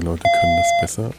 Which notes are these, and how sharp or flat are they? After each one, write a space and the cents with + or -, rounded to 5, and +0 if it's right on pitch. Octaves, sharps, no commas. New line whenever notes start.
F5 -30